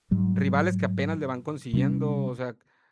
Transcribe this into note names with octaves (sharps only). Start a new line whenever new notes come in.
G#2 F#3 G3
C3 G3 G#3 C#4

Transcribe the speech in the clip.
rivales que apenas le van consiguiendo, o sea,